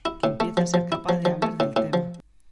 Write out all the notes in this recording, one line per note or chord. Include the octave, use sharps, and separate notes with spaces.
E4
A2
A3
F3
F3
E4
F3
F3
A3
A2
A2
F3